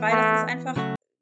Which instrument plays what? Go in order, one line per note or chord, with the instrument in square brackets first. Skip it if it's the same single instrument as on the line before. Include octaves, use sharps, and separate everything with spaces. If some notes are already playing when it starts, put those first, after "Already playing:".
Already playing: [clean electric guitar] E3 B3 E4
[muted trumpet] A3
[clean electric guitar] C#3 F#3 A3 F#4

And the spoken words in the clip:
weil das ist einfach,